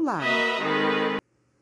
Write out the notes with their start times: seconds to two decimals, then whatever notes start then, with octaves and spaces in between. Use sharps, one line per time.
0.20 A#3 F#4 B4 D#5 E5 A#5
0.59 D#3 G#3 C4 A4 B4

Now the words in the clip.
lado.